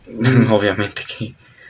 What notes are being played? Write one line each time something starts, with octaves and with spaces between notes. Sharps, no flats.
C3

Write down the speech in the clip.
obviamente que